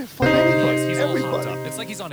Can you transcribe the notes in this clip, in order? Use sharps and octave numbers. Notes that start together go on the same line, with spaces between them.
C3 D#4 C5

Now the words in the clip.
to fight oh, anybody. he is. He's all everybody. hopped up. It's like he's on